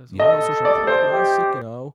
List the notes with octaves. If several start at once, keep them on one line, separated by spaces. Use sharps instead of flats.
A4 D#5
D5
C5
G4